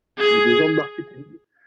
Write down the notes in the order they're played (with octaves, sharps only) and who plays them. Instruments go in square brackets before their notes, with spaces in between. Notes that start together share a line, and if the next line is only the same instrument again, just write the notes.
[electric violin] G#4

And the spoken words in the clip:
ou des gens de marketing.